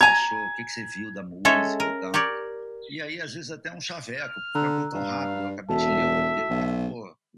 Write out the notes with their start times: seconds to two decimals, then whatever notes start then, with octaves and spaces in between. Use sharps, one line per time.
0.01 G#5 A#5 G#6
1.45 G#3 C#4 A4 C#5 E5
1.80 A#4
2.14 G4 A#4 C#5 D5
4.18 F6
4.55 D3 A#5 E6 F#6
4.95 G2 F5
5.69 E1 F#4 A4 E5 A5
6.50 B1